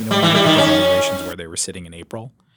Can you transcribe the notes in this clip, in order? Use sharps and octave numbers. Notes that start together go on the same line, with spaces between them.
G3
E3
G3
D#3
C#4